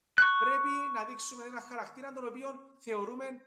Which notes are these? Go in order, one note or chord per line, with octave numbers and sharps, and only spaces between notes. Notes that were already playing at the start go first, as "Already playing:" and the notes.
C#6 F#6